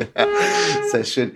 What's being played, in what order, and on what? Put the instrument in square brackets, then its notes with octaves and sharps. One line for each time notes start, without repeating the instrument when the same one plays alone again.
[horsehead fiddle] G#4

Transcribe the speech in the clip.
sehr schön.